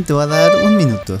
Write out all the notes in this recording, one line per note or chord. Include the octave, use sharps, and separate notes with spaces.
D5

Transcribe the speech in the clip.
te voy a dar un minuto,